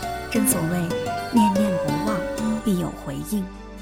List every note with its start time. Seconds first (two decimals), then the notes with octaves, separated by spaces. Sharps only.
0.02 F5
0.35 C4
0.51 D#3
0.90 B4
1.06 F5
1.36 A#5
1.55 C#5
1.88 D4
2.07 C#4
2.38 D2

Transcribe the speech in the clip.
正所谓，念念不忘，必有回应。